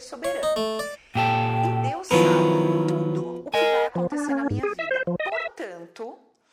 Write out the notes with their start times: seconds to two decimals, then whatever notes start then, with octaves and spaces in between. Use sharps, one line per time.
0.24 C#5
0.43 D#4
0.56 A3
0.79 D5
1.15 A#2 G4 A4 G5
2.11 D#3 F3 F#3 B3 E4 A#4
3.54 A#4 D#5 G#5
3.95 F3
4.12 D4
4.29 C#4
4.51 G#2
4.63 G#4
4.79 E5
4.91 C5
5.07 F3
5.19 D#5
5.32 E5